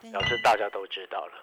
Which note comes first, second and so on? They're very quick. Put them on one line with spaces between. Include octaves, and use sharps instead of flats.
F7 B6 F#7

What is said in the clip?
表示大家都知道了。